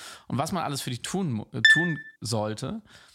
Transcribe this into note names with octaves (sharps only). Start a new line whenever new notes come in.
A6